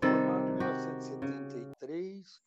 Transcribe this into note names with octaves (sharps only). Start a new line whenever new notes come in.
C3 D#3 G3 A4
F#4 G4
C#3